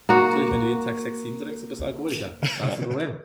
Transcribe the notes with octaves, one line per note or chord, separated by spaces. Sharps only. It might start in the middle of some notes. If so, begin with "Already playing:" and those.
A#3 F#4